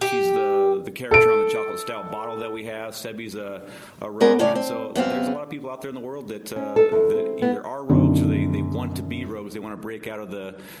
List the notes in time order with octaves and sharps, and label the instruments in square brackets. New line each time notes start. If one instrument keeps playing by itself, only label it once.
[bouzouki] G4
[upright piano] A4 D7
[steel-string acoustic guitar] G3 G#3 B3 C#4 G#4 A#4
F#2 A2 C#3 C#5 D5
C4
F#2 B3 C4 F5
[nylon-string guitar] C#4
A4
E2
C4
B3
[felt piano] F#2 B2 D3 D#3